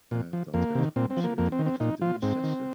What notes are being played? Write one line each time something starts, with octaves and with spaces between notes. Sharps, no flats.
A#2
F3
F2 A#3
C3 D#3
A#2 C4
C4
F3
A#3
F2 A#3
C4
D#3
C4
A#2 D#4
F3 F4
G#2 C4
D#3